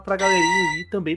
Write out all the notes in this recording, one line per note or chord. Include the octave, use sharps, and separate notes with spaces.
A#5 B6